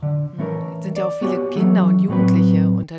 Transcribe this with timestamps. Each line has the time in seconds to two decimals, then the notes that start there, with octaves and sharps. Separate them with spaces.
0.02 D3
0.38 E3 A3 C#4 A#4
0.96 D5
1.21 B3 F#4 G4 C#5 G#5
1.56 E3 F#3 A3 C#4
2.08 A2 F#3 C4 B4